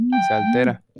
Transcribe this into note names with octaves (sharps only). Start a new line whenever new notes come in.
G5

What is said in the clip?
se altera.